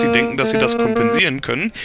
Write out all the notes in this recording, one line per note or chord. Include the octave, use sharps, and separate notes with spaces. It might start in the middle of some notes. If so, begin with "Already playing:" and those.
Already playing: A#3
A3
A3
A#3
A#3
A3
A#3